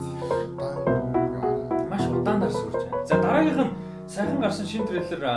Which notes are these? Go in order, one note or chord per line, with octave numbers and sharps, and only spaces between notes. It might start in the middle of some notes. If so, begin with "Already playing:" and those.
Already playing: F2 C#3 F3
B4
A#4 C5
C#5
B4 C#5
C2 B2 A#4 C5
E4 F#4
F#4 G#4
E4 F#4
E2 B2 E4 F#4
F4 G4
G4 A4
G#4 A#4
A4 B4
A#4 C5
B4 C#5
F#2 D#3 A#4 C5
G2 E3
A4 B4
C5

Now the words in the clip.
Удаан яваана. Маш удаанаар сүрж байна. За дараагийнх нь сайхан гарсан шин трейлер